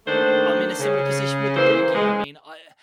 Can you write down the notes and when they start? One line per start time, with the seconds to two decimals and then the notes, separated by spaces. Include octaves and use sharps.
0.06 D#3 A3 A#3 D4 C5
0.79 C#3
1.55 E3 A#3 C5
1.95 G#3